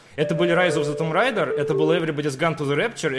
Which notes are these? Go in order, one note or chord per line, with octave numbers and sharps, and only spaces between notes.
D5
D5
B4
A4
A4
G4